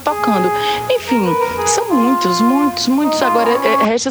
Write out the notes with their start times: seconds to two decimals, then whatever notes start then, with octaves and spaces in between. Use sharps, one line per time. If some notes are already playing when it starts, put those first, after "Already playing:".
0.11 G#4
1.08 A#4
1.25 B4
1.41 A#4
1.58 G#4
1.91 F4
3.04 D#4
3.21 F4
3.37 C#4
3.45 B3
3.52 C#4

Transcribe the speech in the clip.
tocando. Enfim, são muitos, muitos, muitos. Agora, é, resta